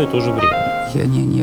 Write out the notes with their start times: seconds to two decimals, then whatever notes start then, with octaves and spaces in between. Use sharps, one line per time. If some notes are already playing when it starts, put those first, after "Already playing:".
Already playing: C3 D#3 F#3 C#4
0.38 D#5
0.50 D#2 D#3 G#3 C4 F5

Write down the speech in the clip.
и то же время. Я не, не,